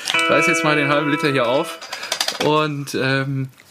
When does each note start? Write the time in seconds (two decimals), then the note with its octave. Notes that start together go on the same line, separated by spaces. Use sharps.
0.14 E4 B4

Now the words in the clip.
reiße jetzt mal den halben Liter hier auf. Und ähm,